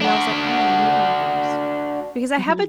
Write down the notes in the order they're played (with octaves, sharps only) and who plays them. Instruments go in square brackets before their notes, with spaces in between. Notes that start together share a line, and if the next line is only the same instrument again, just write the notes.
[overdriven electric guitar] D4 F#4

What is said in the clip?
And I was like, oh, I need one of those because I mm-hmm. have a mm-hmm.